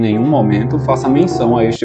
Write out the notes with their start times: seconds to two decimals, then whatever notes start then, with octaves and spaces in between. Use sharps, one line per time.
0.11 E3 F#4 G#4
0.32 C3
0.50 D2
0.70 D2
0.89 F3 G4
1.03 F#4
1.09 D3
1.16 F4
1.28 D#2 E4 F#4
1.48 D#2